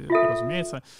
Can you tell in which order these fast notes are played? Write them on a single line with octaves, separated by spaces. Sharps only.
F4 E5 A4